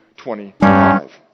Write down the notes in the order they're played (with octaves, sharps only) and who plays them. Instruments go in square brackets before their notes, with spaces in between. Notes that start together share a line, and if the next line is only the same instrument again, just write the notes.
[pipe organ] G2 C#4 [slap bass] G3